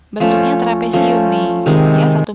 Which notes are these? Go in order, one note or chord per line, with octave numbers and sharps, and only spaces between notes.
F3 A3 C#4
F3 A3 C#4
C3 D#3 G#3